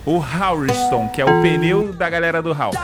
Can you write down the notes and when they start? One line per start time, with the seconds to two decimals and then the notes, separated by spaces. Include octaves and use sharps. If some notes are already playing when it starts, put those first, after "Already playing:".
0.69 B3
1.27 E3 F4